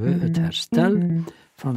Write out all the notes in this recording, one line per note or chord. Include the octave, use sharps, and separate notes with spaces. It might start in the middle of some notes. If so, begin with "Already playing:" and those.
F3
E3
E3
A#3
F3
E3